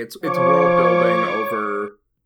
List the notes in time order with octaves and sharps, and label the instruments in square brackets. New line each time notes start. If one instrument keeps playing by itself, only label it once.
[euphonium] F3 [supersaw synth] C#5 C#6 D6